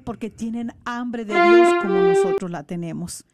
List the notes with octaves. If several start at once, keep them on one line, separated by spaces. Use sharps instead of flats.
F4
G4